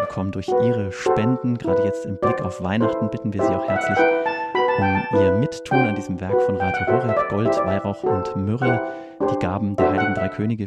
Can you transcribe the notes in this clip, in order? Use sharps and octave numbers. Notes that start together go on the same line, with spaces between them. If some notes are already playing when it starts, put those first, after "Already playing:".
Already playing: D5
F#4 B4
F#4 A4 C5
E4 B4
F#4 C5 D5
E4 A4 C5
E4 G4 C5 E5
E5
F#5
E5
F#5
E4 B4 G5
A5
F#4 B4 B5
A5
G5
A5
E4 B4
D4 F#4 C5 G5
F#4 B4
G5
F#5
F#4 A4 C5 E5
E5
D5
E4 G4 C5 E5
D5
E5
F#4 A4 C5
E4 G4 C5 F#5
D4 G4 C5
D4 F#4 A4 C5 E5
F#5
E5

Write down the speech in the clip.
gekommen durch Ihre Spenden. Gerade jetzt im Blick auf Weihnachten bitten wir Sie auch herzlich um Ihr Mittun an diesem Werk von Radio Horeb, Gold, Weihrauch und Myrrhe, die Gaben der Heiligen Drei Könige